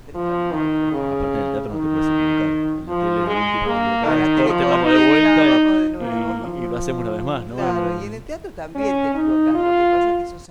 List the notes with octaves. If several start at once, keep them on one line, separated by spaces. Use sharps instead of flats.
F3
D#3
C#3
D#3
F3
G#3
A#3
D#3
F3
D#4
A#3
F3
F3
C#4
D#4
F4